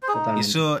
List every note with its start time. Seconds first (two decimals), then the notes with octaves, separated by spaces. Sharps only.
0.03 C5
0.08 G#4
0.14 D#4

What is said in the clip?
totalmente. Eso,